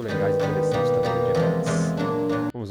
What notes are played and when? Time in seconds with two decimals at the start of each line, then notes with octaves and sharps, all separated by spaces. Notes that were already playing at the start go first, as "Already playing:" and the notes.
0.08 G#2 D#3 G3 B3
0.39 G#2 D#3 G3 B3
0.71 B2 G3 A#3
1.03 B2 G3 A#3
1.35 E2 C3 F3 G#3
1.66 E2 C3 F3 G#3
1.97 A#2 F#3 A#3 D4
2.29 A#2 F#3 A#3 D4